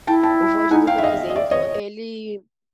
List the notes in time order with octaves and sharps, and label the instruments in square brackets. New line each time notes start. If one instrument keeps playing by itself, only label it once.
[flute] E4 [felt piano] G5 A5
[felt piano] G5 A5
[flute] D#4 [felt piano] F#5 G#5
[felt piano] F5 G5
E5
D#5 F5
D#5
D5 E5
C#5 D#5